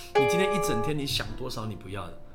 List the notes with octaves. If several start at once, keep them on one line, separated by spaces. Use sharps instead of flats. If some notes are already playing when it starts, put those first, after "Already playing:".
G#4 D5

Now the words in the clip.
你今天一整天你想多少你不要的？